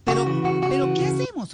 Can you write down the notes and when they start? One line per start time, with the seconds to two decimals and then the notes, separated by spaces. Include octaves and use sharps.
0.08 C#3 F#4
0.26 E3 F#4
0.44 C#3 F#4
0.63 C#3 F#4
0.81 E3
0.99 C#3